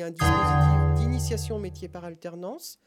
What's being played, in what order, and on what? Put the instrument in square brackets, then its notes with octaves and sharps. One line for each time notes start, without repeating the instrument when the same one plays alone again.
[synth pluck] E2 D3 G5 D#6 G#6 C7